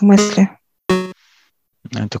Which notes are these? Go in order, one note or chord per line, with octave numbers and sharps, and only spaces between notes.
G#3 G#4
F#3 F#4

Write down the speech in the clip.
мысли. Это